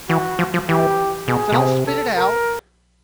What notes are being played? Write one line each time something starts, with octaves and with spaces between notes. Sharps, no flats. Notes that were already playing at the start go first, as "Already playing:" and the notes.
E3 F#4
F3
F3
E3 G4
B2 G#4
B2
C3
A4
A#4